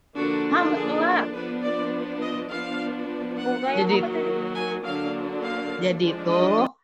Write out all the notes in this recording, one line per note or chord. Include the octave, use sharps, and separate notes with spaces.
D3 F3 A#3 D4 F#4
G#4
F3 B3 D4 B4
D5
D#5
F3 B3 D4 F5
F#5
D#3 F#3 A#3
G#5
D3 F#3 A#3 D4 F5
F5
F3 G#3 D4
D#5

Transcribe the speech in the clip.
Ham kelar. Buka yang jadi, apa tadi jadi itu